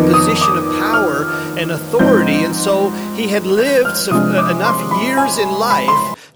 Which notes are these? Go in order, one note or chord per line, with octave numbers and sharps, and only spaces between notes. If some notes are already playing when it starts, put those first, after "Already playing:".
Already playing: F2 D#3 B3 D#4 D6
D#6
D6
F6
G#2 F3 C4 G6
G6
F6
C3 F3 G#3 D4 D#6
D6
C6
B5
G#5
B5
C6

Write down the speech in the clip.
a position of power and authority. And so he had lived uh, enough years in life